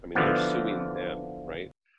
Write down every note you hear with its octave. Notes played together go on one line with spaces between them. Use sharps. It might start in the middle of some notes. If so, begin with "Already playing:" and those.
D3 E3 F3 B3